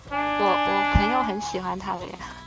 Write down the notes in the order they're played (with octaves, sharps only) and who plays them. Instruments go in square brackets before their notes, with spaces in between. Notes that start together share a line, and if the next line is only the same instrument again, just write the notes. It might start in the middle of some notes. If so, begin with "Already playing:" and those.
[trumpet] D4 [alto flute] G#5